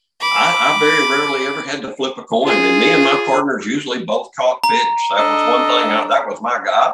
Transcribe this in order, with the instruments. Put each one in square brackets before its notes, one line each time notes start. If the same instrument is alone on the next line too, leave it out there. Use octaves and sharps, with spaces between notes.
[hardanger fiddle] B5 D6
F4 G#4
[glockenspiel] A#5
[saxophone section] D4 A4 D#5